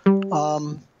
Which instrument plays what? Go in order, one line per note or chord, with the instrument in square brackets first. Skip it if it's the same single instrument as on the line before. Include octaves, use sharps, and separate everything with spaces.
[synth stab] G3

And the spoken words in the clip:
Um,